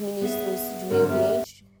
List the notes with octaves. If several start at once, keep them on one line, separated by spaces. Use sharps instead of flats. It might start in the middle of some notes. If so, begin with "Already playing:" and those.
B3 G#4 E5
G#2 D3 C4 A#4
B3 G4 E5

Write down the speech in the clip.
ministros de meio ambiente